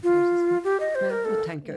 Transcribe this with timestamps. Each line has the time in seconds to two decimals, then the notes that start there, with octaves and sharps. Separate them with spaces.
0.03 F4
0.64 G4
0.80 D#5
0.95 C5
1.10 A#4
1.25 A4